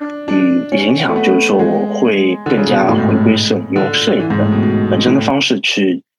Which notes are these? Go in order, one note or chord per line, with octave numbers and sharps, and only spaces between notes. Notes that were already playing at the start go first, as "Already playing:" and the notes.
Already playing: D4
D4
C#4
A3
B3
G#3
D3
C#3
B2
B2
A2
G#2
A2
D3
E3
G#2
A2
B2
B2
A2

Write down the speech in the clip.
嗯影响，就是说我会更加回归摄影，用摄影的本身的方式去